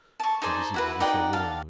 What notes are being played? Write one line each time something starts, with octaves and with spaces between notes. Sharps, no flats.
A5 C#6
D#4 G#4 C5 D5
E4 F#4 B4
D#4 D5 F#5 G5
F5 A5